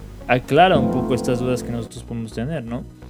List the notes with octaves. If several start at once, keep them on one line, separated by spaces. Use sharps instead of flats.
F3 A3 B3 C4 D#4 F4